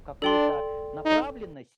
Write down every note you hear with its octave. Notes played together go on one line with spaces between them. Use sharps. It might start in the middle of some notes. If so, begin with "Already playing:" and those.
D4 A4 D5 G5 C6
D#4